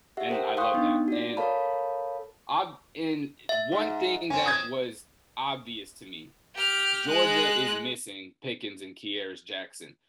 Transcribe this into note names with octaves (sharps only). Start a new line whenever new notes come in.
G4 E5 F#5
A4 A#4 C5 G5
F5 G5 C6 C#6 D#6 F#6
B3 D4 D#4
F#4 D5
A4 A#4 C#5 F5 A5 B5
E5
G#2
C4 C#4 G#5
D#6 G#6
G4 F6
G#3 F#6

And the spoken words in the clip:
and I love that. And ob- and one thing that was obvious to me, Georgia is missing Pickens and Kearis Jackson.